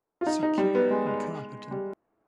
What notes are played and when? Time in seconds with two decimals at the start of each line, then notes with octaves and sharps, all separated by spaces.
0.21 F4
0.27 D#4
0.43 D#4
0.58 G3
0.75 B3
0.91 G#3
1.06 G#3
1.71 G3